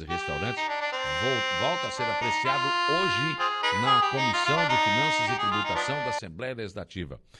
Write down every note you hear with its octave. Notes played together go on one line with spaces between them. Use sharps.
G4
D#4
D4
D4
C4
D4
D#4
F4
C4 F4 G#4
D#4 G#4 B4
G#4
G4
D#4
F4
F4
D4
D#4
G4
G#4
F4
D#4
F3 B3 D4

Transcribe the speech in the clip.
e restaurantes, volta a ser apreciado hoje na Comissão de Finanças e Tributação da Assembleia Legislativa.